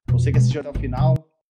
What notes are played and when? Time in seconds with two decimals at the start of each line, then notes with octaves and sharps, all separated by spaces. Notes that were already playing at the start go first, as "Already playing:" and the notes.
0.08 F2 B2
0.34 B2 G#3
0.51 C4
0.75 A1 D3
0.97 C3 F3